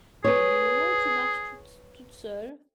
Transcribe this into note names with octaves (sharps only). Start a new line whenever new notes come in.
G#4 B4 C#5